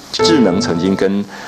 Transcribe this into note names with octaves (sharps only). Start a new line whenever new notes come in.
G1 A4
G1